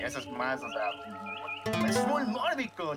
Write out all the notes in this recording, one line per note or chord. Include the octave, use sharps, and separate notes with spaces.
A3
F3
F4
G3
B3